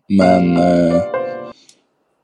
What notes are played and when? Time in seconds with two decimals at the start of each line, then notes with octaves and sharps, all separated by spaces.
0.21 A#2 G3 F5
0.56 F5
0.90 D5
1.14 C5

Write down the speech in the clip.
Men uh,